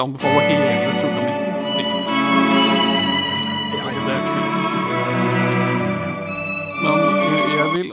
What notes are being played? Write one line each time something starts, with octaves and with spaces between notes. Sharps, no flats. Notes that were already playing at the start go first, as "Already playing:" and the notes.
A2 F#3 B3 D4 A4
F#5
C#3 F#3 A3 D4 A5
B5
C#3 F#3 A3 C#4 E4 C#6
B5
G2 D3 A3
D3 F#3 A3 E4 C#6
B2 F#3 B3 E4
D6
G2 E3 G3 D4
E6
C#3 G3 D4 D6
C#6